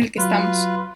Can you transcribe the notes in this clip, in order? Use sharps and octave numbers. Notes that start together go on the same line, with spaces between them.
F#3 F4 B4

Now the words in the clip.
el que estamos.